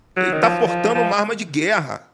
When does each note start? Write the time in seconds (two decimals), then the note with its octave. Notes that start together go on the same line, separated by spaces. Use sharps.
0.16 F#3
0.33 D#3
0.42 F3
0.64 D#3
0.68 F3
0.95 F3